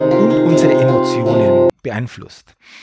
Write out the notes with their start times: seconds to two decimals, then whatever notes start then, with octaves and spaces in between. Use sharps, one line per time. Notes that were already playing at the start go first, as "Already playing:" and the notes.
Already playing: C3 D#3 G#3 D#4 G#4
0.11 F4 A#4
0.30 D#4 G#4
0.49 C3 G#3 G#4
0.62 F4
0.74 D#4
0.88 C4 F4
1.26 C3 F3 G#3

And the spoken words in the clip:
und unsere Emotionen beeinflusst.